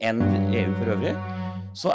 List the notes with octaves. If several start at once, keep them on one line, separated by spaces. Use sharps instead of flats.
G2 F#3